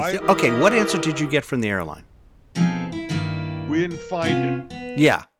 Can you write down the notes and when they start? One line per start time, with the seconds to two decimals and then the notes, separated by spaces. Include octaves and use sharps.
0.18 E3 E4 G4 A#4 D#5
2.55 B2 F3 C4 D#4 G#4 A4
2.92 E4
3.09 G2 D#3 G3 A#3 E4 D5
3.91 A#4
4.22 C3 B3 C#4 D#4 F4
4.70 B3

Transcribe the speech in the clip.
Why- thi- okay, what answer did you get from the airline? We didn't find it. Yeah.